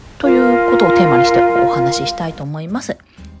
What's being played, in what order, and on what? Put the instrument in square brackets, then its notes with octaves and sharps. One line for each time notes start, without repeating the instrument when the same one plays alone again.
[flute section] F4 A#4 F5 G#5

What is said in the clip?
ということをテーマにしてお話ししたいと思います。